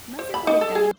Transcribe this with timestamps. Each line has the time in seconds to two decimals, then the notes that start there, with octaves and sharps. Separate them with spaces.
0.19 C5
0.34 B5
0.47 D#4
0.61 A4
0.75 G#4